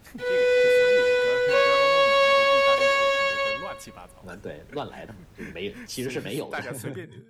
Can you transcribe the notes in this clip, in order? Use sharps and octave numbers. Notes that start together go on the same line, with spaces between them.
B4
C#5
C#5